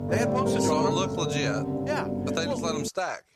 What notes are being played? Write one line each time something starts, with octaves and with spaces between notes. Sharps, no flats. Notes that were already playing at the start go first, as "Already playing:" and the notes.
Already playing: G1
A2 D5
G3 C5
C4 A#4
A2 A#4
F#1 A4
F#2
D3
F#1
C4 G4
G2
F#3
G1
D4 A4
A#2
A3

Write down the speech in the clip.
They had postage So on it them. looked legit. yeah, But they just let them stack.